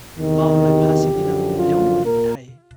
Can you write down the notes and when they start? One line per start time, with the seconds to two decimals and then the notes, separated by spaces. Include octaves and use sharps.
0.18 E2 C3 D#3
0.65 G4
1.11 F#2 D3 F3
1.58 F4
2.05 A#2 A#4